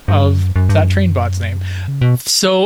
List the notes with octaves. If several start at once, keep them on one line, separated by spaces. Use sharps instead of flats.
G2
F#2
F#2
G2
F#2
C#3
B2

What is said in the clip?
of that train bot's name. So